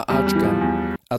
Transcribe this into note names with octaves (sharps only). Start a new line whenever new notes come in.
E2 G3
G3
E3
F3
E2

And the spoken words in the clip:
Ačkem a